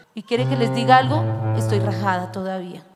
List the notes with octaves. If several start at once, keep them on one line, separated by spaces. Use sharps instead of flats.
C3
A2
A2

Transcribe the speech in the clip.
¿Y quiere que les diga algo? Estoy rajada todavía.